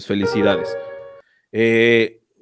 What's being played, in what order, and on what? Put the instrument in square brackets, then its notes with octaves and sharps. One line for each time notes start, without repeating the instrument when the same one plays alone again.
[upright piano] A#4
G4
A#4
C#5